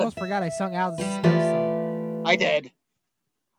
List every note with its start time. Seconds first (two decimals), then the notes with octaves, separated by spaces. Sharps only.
0.17 E5
0.98 G3 G4 B4
1.23 E3 A3 F4 G4 B4 D5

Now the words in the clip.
almost forgot I sung Al Snow song. I did.